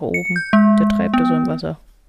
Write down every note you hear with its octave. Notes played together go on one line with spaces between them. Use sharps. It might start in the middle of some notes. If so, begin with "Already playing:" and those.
C#7
G6
G#3
B3